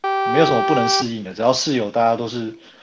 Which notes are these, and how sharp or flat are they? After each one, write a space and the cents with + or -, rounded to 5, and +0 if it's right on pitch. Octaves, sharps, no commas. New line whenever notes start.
G4 -15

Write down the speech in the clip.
没有什么不能适应的，只要室友大家都是